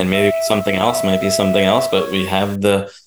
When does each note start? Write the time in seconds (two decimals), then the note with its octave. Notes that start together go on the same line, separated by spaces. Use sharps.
0.13 E5
0.50 E5
0.86 E5
1.23 E5
1.96 C#5